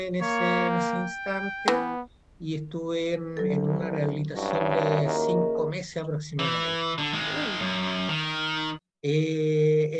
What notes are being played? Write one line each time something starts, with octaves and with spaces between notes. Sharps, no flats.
A#3 C#5
G5
E3 B3
C2 F#3 A4
G2 C#4 E4 F#4
D#2 D#3 A#3 G#4
E3
D3
D#3 G#3
F#2
D#3